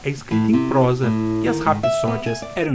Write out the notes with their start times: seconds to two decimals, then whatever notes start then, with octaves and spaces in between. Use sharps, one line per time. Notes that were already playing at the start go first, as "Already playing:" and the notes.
0.31 A2
0.53 C3
1.03 A2
1.46 D#3
1.65 G#2
1.83 E5
2.08 B3
2.26 G#5
2.42 D5